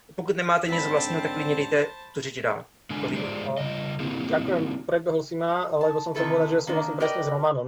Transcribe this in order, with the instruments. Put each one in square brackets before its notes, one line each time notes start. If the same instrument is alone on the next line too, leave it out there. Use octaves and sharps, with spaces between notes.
[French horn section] G#2 D3 F#3 [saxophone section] C4 [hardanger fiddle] C5 A5 [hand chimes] B5 B6
[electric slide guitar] D3 G#3 D4 G#5
G#3 G4 G#4 C5 D5
C#3 G3 D#5
A#3 C4 E4 F#4 G4
[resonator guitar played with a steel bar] A5
C3 D#3 E4 A4 B4
D#3 A#3 D4
G4 A#4 B4 D5 D#5 G5